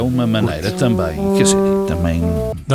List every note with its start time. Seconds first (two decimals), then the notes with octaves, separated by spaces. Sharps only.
0.11 E3
0.64 F#3
1.16 G3
2.21 A3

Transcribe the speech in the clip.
uma maneira curtos. também, quer dizer, também... De